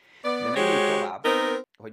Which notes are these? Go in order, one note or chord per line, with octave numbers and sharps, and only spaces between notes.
B3 D5
G#3 F#4 G4 C5 C#5
B3 C4 D#4 A#4